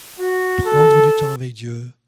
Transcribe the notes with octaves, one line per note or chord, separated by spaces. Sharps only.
F#4
A4